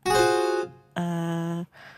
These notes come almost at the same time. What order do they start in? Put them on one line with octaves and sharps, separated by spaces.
F#4 G#4 C5 F4